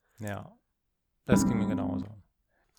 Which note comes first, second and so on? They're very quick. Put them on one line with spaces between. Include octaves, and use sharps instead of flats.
G3 D4 C4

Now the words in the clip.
Ja. Das ging mir genauso.